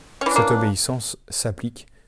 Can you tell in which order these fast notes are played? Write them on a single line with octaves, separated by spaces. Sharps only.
C#4 E3 D4 A#3